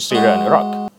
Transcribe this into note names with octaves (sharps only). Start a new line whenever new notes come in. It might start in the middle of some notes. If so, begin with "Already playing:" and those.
G#3 F#4